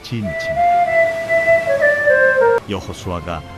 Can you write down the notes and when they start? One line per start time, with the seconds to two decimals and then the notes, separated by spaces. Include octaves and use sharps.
0.24 E5
0.55 F5
0.85 E5
1.68 C#5
1.78 E5
1.82 D5
2.08 C5
2.40 A#4